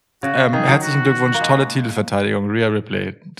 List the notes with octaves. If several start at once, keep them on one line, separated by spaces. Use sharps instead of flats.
C#3 F#4
D#3 G#4
F#3
F#4
A#3
G#3